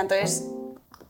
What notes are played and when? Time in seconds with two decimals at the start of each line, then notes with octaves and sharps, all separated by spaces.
0.21 D#3 E3 F#3 A#3 C4 G4